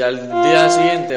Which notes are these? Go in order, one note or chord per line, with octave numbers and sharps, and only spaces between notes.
F4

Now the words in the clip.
al día siguiente